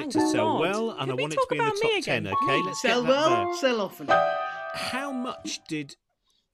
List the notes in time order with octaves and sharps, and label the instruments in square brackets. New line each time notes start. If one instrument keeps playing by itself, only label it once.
[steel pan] D#4 F#4 A5
[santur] A5 C#6
F4 F5
[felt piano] D5 E5 F#5 G5 D#6 G6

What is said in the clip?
it to sell God. well and Can I we want it to be in the about me top ten. Okay, please? let's Sell get well, there. sell often. How much did